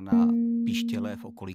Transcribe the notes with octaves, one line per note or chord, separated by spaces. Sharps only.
A#3